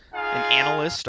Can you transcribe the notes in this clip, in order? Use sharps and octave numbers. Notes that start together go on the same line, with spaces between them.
D#4 F4 G#4 F5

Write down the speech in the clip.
an analyst.